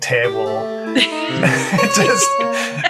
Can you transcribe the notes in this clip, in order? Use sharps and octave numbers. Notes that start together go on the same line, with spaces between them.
G4
A3
E4
D#4
C3
C#5
A#3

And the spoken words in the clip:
table. It just